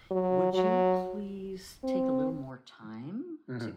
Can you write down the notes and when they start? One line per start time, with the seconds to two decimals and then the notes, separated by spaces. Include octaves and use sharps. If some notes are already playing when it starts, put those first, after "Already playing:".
0.11 F#3
0.54 F#3
1.84 C4